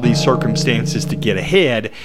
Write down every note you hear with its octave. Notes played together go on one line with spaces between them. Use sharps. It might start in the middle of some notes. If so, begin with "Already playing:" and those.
D3 D#3 F3 G#3 C4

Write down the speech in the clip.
these circumstances to get ahead.